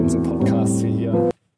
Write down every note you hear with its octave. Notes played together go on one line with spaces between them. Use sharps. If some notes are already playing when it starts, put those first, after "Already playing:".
Already playing: E2 B2 A3 C4 E4
A2 G3 C4
F3 B3